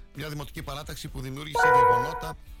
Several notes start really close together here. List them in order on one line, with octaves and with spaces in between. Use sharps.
A#4 F#5 B4